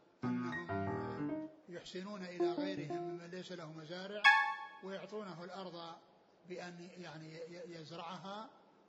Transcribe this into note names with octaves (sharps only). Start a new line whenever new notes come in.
B2
A#6
G2
D#1
D3
D#4
F4
D4
D3
F4
G#5 A5 C#6 G#6